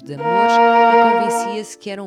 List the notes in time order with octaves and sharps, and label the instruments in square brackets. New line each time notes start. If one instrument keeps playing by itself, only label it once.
[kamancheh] A#3 A#4